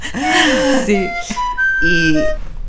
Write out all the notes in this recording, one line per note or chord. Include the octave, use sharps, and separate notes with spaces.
F#5
C5
F5
B5
G6
D#5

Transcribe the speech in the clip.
Sim. E